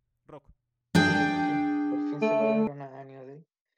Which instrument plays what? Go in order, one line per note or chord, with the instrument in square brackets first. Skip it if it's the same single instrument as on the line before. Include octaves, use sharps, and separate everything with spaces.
[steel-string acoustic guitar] D4 G#4 G5
[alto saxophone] A3